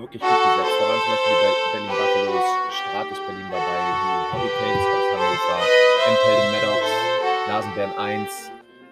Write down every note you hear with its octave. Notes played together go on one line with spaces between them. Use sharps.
F#4 A4
A4 C5
G4 B4
F#4
G4
G4
F#4 A4
G4 B4
A4 C5
B4 D#5
C5 E5
A4 C5
F#4 A4
G4